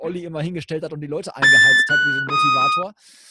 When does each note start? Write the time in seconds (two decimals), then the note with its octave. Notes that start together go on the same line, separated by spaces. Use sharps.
1.42 A6
1.91 F#6
2.30 D#6